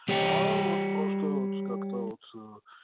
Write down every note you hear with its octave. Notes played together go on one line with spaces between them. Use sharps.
G3 G4 C#5 G5